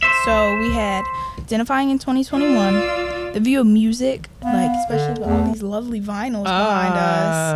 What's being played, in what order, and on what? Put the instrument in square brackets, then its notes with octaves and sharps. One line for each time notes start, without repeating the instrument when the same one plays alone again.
[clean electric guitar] C5 E5
[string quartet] F4 D5 F5 E6
[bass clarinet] B3 [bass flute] F5
[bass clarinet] D3
[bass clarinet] E2 [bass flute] A3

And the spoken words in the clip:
So we had identifying in 2021, the view of music, like especially with all these lovely vinyls behind us.